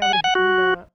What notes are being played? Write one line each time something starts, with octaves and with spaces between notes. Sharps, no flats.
F#5
G#5
F#5
F#4